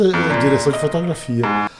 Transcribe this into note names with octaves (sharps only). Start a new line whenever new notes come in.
F2
A#2
D#5
G#2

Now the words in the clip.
a, eh, direção de fotografia.